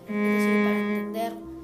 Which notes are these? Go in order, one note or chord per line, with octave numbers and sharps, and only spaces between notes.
G#3